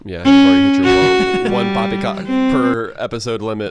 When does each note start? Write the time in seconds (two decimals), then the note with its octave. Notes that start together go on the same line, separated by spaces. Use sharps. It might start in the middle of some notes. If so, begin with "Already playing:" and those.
0.25 C#4
0.84 F#4
1.47 G3
2.27 C4